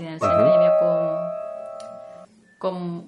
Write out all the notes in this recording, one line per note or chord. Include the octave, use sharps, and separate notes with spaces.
C#5 D#5 E5 G5